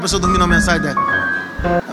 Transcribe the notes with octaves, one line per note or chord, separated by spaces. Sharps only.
F3
A#3 D#6
G3
G#3 G#6
G3
C#6
G#6
G6
D#3
F3